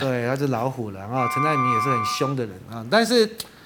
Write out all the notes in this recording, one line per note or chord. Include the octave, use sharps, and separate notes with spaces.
F#5 C6 D6